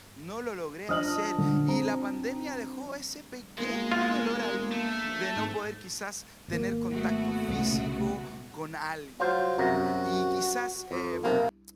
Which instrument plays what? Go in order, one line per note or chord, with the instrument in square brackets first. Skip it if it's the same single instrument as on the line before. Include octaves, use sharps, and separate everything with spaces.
[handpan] F3 D4 D#5 [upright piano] D#6 F6 F#7
[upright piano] D3
[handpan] C4 [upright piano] A#5
[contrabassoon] E1 [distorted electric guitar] G#3 [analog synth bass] A#3
[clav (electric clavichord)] F4
[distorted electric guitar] A3
[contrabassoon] A#1
[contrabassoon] G#1 [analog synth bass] G#2
[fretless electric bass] G#1 A#3
[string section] A3 B3 F#4
[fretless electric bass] C2 A#2 C#3
[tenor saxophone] F#3 [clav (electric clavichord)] F4 C5
[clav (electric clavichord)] F#2 C3 A#5 [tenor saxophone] F#4
[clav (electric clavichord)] F2
[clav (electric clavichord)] B1 C3 [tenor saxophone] A#3